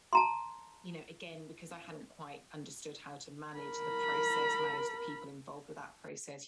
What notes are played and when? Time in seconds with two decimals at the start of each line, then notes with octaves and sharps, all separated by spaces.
0.13 A5 A#5 C6
3.59 A#4 B5